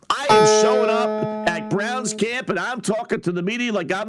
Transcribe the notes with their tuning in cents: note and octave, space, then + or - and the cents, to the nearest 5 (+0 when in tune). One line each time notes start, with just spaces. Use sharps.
A3 -45